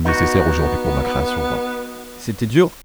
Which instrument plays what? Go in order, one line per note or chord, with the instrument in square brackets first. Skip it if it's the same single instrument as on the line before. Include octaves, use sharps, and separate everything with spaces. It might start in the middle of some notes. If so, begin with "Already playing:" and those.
[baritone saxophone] B3 [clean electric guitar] D#4 F#4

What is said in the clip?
nécessaire aujourd'hui pour ma création. Quoi. C'était dur.